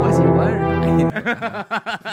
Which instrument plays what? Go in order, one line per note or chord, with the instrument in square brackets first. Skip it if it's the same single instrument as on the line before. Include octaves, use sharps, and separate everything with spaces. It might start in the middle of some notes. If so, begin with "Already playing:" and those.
Already playing: [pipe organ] F2 C3 E3
A4
E2 E3 G4